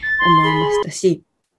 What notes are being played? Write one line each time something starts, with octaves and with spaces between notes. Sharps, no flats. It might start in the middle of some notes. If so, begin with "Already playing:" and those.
A6
C6
G#4 B5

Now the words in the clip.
思いましたし